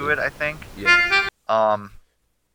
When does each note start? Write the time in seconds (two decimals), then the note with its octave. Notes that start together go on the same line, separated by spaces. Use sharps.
0.87 F4
1.11 G4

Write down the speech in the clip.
to it, I think. Yeah. Um,